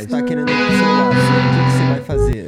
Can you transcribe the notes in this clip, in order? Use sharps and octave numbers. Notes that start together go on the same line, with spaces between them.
B3
G#3 B4
G3 G#3
F2 C3
G#1 G#4